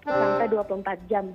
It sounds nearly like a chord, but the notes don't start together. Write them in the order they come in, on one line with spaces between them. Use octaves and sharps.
D4 C4 C3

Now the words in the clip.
sampai 24 jam.